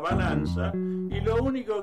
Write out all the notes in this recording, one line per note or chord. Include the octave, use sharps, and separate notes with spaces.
C#2 F#2 A#2
D2 D#3
F2
F#3
E1